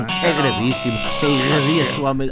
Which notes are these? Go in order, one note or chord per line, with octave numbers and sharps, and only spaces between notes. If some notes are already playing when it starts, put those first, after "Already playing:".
F#3
C2 E5
C2 C#5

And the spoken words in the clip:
não é? É, É normal. gravíssimo. É irradia-se o homem.